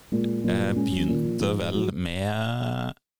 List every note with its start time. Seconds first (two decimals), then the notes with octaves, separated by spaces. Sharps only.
0.12 A#2 G#3
0.44 A#2 F#3
0.76 G#3 C#4
0.92 F#3
1.08 A#2 D#3
1.25 F3
1.40 G#2 F3
1.74 F#3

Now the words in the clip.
Jeg begynte vel med